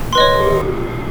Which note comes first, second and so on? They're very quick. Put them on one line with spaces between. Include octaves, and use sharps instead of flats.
C6 B4 D#5 C#5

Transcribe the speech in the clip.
呃，